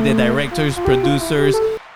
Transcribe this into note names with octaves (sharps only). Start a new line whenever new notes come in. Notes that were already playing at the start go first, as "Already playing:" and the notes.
Already playing: A3
F4
F4
G4
F4
E4
G4
A4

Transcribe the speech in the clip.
the directors, producers.